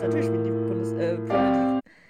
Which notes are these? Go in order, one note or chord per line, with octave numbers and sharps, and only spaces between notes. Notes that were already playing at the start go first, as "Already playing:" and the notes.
Already playing: A2 F3 A#3 E4
C4 G4 D5 F5